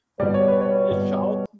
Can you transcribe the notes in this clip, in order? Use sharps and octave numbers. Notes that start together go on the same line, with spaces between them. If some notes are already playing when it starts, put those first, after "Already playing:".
B2 G3 D5
C#5
B4
C#5
B2 G3